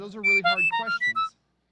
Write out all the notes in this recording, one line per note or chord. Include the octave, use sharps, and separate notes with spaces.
D7
F5
E7
A#5
F6
B6
E6